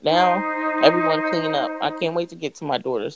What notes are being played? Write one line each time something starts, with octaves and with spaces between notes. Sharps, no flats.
D#4 C5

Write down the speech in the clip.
now. Everyone clean up. I can't wait to get to my daughter's